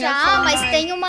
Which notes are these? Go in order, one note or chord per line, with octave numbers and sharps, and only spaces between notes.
D6
F6
G7
F7
D#7